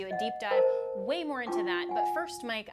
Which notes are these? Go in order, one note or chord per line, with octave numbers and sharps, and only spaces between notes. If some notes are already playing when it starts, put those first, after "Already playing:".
D#5 F#5
A#4 C5 D#5 A5 A#5
D4 F4 G4 G5 A5 D6
F#5 G#5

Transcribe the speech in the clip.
do a deep dive way more into that. But first, Mike,